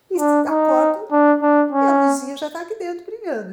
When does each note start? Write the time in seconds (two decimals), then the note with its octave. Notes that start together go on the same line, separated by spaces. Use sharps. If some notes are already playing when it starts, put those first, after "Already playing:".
0.19 D4
0.50 D#4
1.12 D4
1.42 D4
1.73 C#4